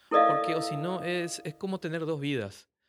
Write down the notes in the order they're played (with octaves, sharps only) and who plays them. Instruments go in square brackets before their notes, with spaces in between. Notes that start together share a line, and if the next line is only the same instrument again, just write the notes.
[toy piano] E4 A4 A#4 D5 D#5 F5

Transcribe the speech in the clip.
Porque o si no, es, es como tener dos vidas